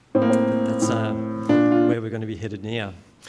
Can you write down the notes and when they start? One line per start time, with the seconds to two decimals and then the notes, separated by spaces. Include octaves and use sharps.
0.15 A2 C4
0.22 A#3
0.29 C4
0.82 A2
1.49 A#2 D4
1.71 F4